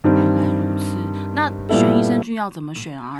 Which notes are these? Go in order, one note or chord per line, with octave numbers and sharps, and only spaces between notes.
G2 D#3 G3 C4
A#2 G3 B3 E4 A4